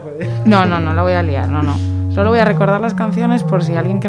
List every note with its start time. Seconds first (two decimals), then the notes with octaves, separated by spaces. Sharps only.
0.23 A#2
0.47 A#2
0.60 G#2
0.72 F#2
0.97 F#2
2.22 F#3
2.34 F3
2.46 D#3
2.83 F#3
3.02 F3
3.21 F3
3.39 D#3
3.65 C#3
3.76 B2